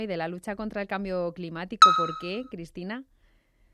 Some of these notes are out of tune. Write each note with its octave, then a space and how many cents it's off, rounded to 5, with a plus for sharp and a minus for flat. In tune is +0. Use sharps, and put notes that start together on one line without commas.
D#6 +40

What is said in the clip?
Y de la lucha contra el cambio climático. ¿Por qué, Cristina?